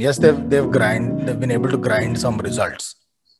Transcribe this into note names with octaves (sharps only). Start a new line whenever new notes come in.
E2 C#3 E3 A#3 E4
B2 F#3 C#4 E4
D#3 G#3 C#4
C#3 F#3 B3 F#4
E2 D#3 F#3 A#3 E4
B2 A#3 D#4 F#4